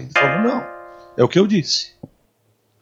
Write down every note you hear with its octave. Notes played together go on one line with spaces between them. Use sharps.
F4 C5 D5 D#5 F5 G#5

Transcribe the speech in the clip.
Ele falou, não, é o que eu disse.